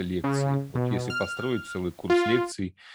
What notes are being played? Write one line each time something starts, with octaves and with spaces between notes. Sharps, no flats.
C#3
B2
F6
F4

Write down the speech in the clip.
лекций. Вот если построить целый курс лекций,